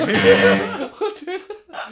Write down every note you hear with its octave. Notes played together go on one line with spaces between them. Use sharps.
G2
F#2
G2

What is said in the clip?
我觉得，